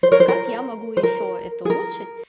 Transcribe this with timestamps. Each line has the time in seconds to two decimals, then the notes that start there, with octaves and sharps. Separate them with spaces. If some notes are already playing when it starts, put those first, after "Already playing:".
0.03 C5
0.12 A#4 C#5
0.20 C5
0.28 A#4
0.97 C5
1.03 A#4
1.65 G#4
1.70 A#4